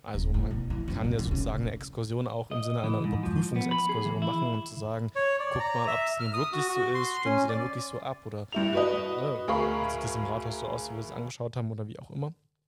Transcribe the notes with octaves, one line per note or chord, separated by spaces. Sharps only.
D#1
A2
B2
E3
F#1
G#2
D#1
C#3
F4
D#5
E3
G#2
F3
B3
B5
G#4
E3
E4
C#5
D5
A#5
E5
F6
D#6
F#4
F#4
C6
C#4
D5
G2 E4 F7
F#4 B4 D#5
D2 G#4 A#4 F5 B5 C#6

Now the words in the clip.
Also man kann ja sozusagen eine Exkursion auch im Sinne einer Überprüfungsexkursion machen und zu sagen, guckt mal, ob das nun wirklich so ist, stimmen sie denn wirklich so ab oder ne, sieht das im Rathaus so aus, wie wir es angeschaut haben oder wie auch immer.